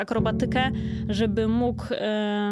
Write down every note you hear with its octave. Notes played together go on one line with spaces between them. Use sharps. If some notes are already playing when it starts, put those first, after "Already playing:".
E1 C#2 F#3 A3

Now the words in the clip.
akrobatykę, żeby mógł...